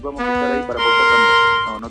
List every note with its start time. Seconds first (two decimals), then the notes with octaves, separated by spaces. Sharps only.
0.19 B3
0.79 A#4 C6